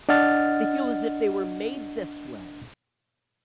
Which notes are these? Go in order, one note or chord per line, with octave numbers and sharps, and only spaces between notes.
D4 D#5 F#5 F6 A6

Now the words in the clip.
They feel as if they were made this way.